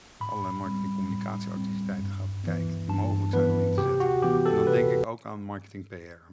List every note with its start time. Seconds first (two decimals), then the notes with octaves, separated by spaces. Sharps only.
0.20 A2 B5
0.66 G3 C4
1.11 A2
1.55 G3 C4
1.99 G2
2.44 E3 B3
2.88 G2 A5
3.33 E3 B3 B4
3.78 C3 G4
4.00 F#4
4.23 E3 B3 G4
4.46 A4
4.67 C3 B4